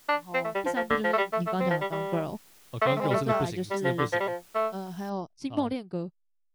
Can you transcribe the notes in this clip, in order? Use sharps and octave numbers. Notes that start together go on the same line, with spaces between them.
D4
C4
A3
G3
F3
F3
D3
F3
A3
G3
A3
A3
C4
F3
G3
G3
A3
C4
A3
C4
G3
A3
A3
G3
F3
D3
F3
G3
F3
A3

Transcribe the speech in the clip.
然后第三部就是你刚刚讲的《Gone Girl》，哦，《Gone Girl》真的不行，真的不行。呃，还有《星梦恋歌》，